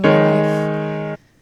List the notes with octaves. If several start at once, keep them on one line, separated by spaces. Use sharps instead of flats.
D#3 G#3 D#4 C#5